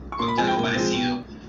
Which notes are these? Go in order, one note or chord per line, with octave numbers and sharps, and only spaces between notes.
C#6
A#2 C6
B5
F3 G#3 C4 G#5
G5
A#2
F3 G#3 C4
B2